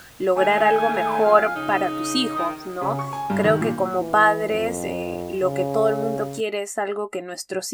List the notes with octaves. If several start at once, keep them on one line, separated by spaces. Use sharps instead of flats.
D#3 G#3 A3 G#5
F2 F3 F5
C#3 D#4
D#3 D#6
C#3
C#6
G#5
G2
D#3
A#2
E3
F2
C#3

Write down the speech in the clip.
lograr algo mejor para tus hijos, ¿no? Creo que como padres eh, lo que todo el mundo quiere es algo que nuestros